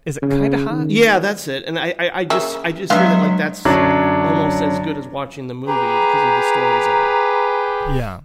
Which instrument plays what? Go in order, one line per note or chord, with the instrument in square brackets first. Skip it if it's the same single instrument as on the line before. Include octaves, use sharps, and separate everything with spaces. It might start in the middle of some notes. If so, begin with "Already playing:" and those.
[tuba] C#3
D#3
[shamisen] C#3 A#3 E5
[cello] F#3 [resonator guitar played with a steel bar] G#3 E5 [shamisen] B3 D4 F5
[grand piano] F#2 D3 F#3 C#4 D4
[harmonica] G4 G#4 B4 [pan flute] A#5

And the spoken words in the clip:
Is it kind of hot? Yeah, that's it. And I, I, I just, I just hear that like that's almost as good as watching the movie because of the stories in it. Yeah.